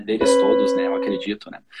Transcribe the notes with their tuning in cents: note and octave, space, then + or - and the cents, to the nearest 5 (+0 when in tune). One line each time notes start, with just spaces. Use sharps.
C#4 -40 B4 +0